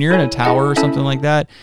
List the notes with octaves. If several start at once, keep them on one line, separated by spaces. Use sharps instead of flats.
E4 A4 C#5 G#5
E4 G#4 D#5 F#5 A5
C#4 E4 A4 E5 A5